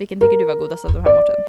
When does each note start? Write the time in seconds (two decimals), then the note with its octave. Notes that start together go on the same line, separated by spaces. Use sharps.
0.21 A#4
1.06 D5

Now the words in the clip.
Vilken tycker du var godast av de här Mårten?